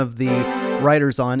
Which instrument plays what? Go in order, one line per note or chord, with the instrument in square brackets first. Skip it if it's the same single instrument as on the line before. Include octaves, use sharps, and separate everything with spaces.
[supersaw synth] G3 B3 C4 A4 C5